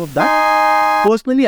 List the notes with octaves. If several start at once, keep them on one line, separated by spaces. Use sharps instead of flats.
D#4 G#5 C6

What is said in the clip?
of that, personally,